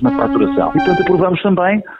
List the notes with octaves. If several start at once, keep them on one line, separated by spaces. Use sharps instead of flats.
C#4
G5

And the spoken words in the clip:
na faturação. E, portanto, aprovamos também